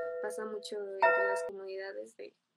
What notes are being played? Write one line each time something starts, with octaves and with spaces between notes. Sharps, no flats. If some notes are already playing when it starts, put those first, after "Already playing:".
Already playing: B4 E5
B4 E5 A#5